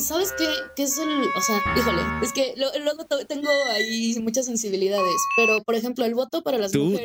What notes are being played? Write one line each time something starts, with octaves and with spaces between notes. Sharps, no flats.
C3
C#5
D#2
B6
C#6
E7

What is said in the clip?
Sabes qué, ¿Qué es el, o sea, híjole, es que lo, luego tengo ahí muchas sensibilidades, pero por ejemplo, el voto para las mujeres.